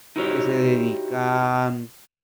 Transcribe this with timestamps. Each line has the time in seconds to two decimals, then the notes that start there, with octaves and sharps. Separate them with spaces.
0.16 D#4 E4 F#4 G4 A#4 C#5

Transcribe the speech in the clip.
que se dedica a